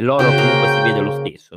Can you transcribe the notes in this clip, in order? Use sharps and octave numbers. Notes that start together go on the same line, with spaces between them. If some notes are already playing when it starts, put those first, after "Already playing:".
C#3 F#4 C5 G5
A#3 G#4 A#4